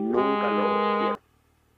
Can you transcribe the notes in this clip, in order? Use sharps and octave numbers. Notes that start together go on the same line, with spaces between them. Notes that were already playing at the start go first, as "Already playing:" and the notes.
Already playing: G4
G#4
G#3 G4
G#4
B4
A#4